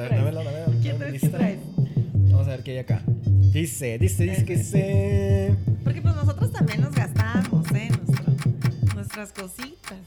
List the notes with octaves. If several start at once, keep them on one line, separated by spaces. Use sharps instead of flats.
A2
A#2
D3
F#3
C3
A#2
G2
A2
A#2
G2
F#2
G2
A2
A2
D3
G2
F#2
F#2
G2
A2
A#2
F#2
G2
A2
D3
C3
A#2
G2
F#3
D#3
C3
A#2
C3
C3
A#2
A#2
G2